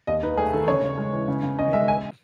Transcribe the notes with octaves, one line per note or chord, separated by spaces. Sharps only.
D#2 D#5
D#4 B4
A3 G#4
D#3 A4
C#3 C#5
C#3
G#3
E3
C#3
C#3
C#4 D#5
G#3 E5
G#5